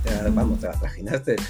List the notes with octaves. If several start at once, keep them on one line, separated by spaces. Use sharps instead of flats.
G3
A3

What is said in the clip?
vamos, te la trajinaste.